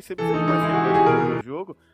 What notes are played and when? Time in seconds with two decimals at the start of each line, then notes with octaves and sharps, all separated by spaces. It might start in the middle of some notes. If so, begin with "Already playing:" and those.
0.18 E3 A4
0.34 E3 D#4
0.48 E3 D#4
0.62 G#3 E4
0.74 G#3 F#4
0.84 G4
0.91 E3 G#4
1.06 B2 A#4
1.20 B2